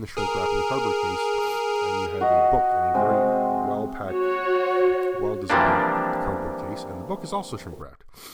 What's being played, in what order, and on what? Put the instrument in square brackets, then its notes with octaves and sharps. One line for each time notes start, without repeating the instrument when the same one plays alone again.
[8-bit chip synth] G#4 A#4
[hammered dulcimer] F#4 D#5
C3 G#3 C4
[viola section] F#4 C#5
[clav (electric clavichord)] C3 E3 F3 G3 A#3 D4